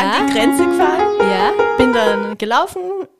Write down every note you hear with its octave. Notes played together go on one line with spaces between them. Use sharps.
C#4
C#4
F4
F#4
G#4
A#4
G#4
A#4
A#4
B4
A#4